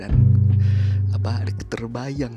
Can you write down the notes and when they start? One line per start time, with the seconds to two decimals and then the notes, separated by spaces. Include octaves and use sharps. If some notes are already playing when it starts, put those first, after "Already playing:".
0.09 G2 B2